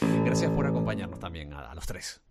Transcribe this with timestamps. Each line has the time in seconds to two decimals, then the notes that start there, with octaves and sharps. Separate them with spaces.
0.02 A1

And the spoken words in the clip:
Gracias por acompañarnos también a, a los tres.